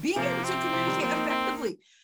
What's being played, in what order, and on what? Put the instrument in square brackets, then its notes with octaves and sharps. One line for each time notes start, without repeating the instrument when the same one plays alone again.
[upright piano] C3 F3 [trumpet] A#3
[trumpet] C4
[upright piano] C3 F3
D#3 G3
[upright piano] F3 A#3 [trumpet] C4
[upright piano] A#3 D#4
[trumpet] C4